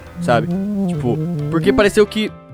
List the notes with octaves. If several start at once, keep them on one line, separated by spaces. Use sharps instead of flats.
F3
D#3
F3
G3
G#3
G3
F3
D3
D3
D#3
F3
D3
D#3
C4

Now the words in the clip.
sabe? Tipo, porque pareceu que.